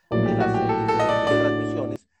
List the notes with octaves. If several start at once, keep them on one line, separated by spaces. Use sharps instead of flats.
A#1 A2 F#3 A#3 D5
G4
F#4
G4
A4
A4
D#5
D5
A2 A3 D4 F#4 D5